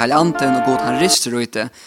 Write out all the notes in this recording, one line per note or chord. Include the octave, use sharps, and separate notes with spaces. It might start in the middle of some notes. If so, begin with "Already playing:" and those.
A3 D4
F4
A3
D4
A3
D#4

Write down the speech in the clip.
hele anten og god han rister ut det